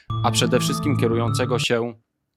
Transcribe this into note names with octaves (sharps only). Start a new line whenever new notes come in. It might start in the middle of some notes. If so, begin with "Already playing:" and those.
A2 D6
A3
E3
E3 D6
A3 D#6
A2
C#4
A2
D3 E6
D3